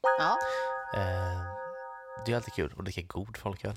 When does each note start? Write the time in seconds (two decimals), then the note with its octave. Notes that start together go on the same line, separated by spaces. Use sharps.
0.04 C5 G5 A#5 D#6 F#6 G#6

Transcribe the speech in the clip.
Ja, Eh, det är alltid kul att dricka god folköl.